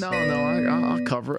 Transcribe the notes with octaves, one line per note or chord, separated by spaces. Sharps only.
A#1 B3 D5 A#6 B6 D#7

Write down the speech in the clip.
No, no, I, I'll I'll cover.